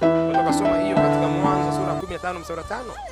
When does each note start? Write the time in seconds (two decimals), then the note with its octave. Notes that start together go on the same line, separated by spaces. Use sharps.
0.01 E3 E5
0.34 G5
0.49 D4
0.65 E5
0.96 D3 E5
1.44 D3